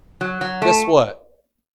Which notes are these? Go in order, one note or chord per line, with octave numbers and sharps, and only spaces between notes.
F#3
F#3
A3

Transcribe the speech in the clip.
Guess what?